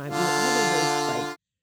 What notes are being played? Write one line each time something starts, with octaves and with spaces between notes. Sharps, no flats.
D3 F4